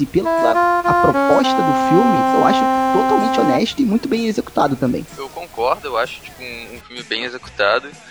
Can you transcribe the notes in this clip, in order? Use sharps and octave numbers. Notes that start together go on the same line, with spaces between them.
E4
F4
F4
C#4
C4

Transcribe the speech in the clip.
E pela a proposta do filme, eu acho totalmente honesto e muito bem executado também. eu concordo, eu acho tipo, um, um filme bem executado.